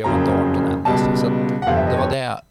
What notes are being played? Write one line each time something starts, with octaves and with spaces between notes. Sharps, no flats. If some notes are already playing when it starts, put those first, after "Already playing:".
F#1 F2 C#3 F#3 A#3 A#5
C#2 B2 G3 A5
F#5
G1 F2 C3 F5
E5
D#5
C#5